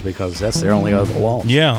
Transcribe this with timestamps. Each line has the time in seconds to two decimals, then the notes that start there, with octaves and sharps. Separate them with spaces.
0.55 E3
0.66 G#3
0.76 E3
0.87 G#3
0.97 A2